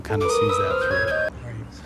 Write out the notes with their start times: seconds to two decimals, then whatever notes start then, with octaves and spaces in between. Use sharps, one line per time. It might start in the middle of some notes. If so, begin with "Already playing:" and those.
0.10 A4
0.21 B4 D6
0.30 A#4 D#6
0.49 B4 E6
0.71 C5 F6
0.82 G6
0.91 C#5 G#6
1.07 G#6
1.11 D#5 G6